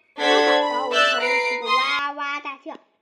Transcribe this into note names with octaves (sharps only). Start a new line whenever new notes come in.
D4 A4 C5 F#5 G#6 B6
B5
D5 E5 E6 F#6 G6 A6
B4 A#5 C7 D7
C6 D#6